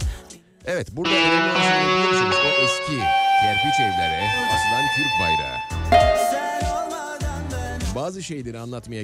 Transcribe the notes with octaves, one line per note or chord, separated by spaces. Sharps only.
E3
F#3
C#5
G5
A5
D#5 F5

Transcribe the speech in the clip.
Evet burada önemli olan şey ne biliyor musunuz? O eski kerpiç evlere asılan Türk bayrağı. Sen olmadan ben Bazı şeyleri anlatmaya